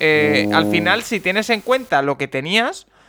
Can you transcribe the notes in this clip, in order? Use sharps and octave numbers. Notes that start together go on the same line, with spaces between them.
G#2